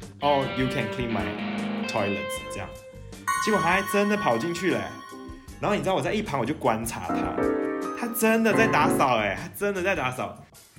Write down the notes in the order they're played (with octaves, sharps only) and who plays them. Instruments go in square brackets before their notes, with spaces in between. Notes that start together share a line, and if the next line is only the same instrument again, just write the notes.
[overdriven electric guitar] G3
G#2
G#2 A#3
C5
[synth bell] C6 C#6 F#6 A#6
[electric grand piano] F#2 B3 D#4 F5 E6
C#4 D#4 G4 A4 B4 C#5
D#6
B2 D3 C#4 C5 C6 B6
B2 A3 C#4 E4 F#4 C#5